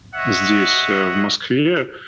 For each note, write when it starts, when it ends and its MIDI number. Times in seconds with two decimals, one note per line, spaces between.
0.15 1.31 73
0.15 1.31 75
0.15 1.31 76
0.15 1.31 78